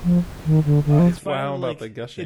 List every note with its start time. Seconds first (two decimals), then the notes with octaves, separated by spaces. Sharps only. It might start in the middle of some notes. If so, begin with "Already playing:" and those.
0.04 F3
0.45 D#3
0.65 D3
0.86 D3
0.99 F3